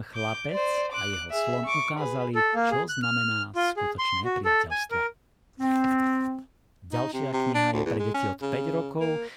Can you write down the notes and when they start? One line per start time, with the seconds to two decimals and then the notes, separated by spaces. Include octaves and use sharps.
0.15 D6 G6
0.51 C5 D5
0.92 D6 F#6
1.31 G#4 E5
1.66 C#6 D6
1.99 G#4 B4
2.35 A4
2.55 A#3
2.71 G#4
2.89 F#6
3.02 F6
3.55 F4
3.77 G#4
3.99 C6
4.25 F#4
4.45 A4
4.71 G#5
4.91 A#4
5.60 C4
6.92 D#4
7.13 C3
7.33 C3
7.55 D4
7.73 D2
7.85 E2
7.99 G#3
8.14 C#4
8.42 C#3
9.00 A#3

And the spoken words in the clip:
chlapec a jeho slon ukázali, čo znamená skutočné priateľstvo. Ďalšia kniha je pre deti od 5 rokov